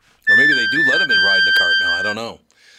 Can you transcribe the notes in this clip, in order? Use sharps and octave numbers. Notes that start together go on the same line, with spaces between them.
A6
G6
A6
G6
G6